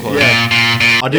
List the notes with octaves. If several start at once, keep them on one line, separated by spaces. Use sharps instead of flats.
A#2
A#2
A#2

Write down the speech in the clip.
clothes. Yeah, I did.